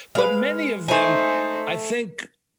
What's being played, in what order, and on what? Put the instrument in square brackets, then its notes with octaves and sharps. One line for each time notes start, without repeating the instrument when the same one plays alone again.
[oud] G#3 B4 [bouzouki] F5
[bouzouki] A3 G#5 [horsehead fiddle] D#4 C5